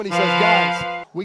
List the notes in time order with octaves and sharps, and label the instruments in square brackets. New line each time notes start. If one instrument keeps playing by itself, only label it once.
[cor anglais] F3 [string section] B4 F5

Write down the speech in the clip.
and he says, Guys, we